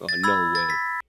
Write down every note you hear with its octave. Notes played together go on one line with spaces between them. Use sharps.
A6
B5 E6 G#6
A6
B6